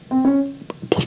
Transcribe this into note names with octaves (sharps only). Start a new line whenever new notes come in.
C4
C#4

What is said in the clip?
Pues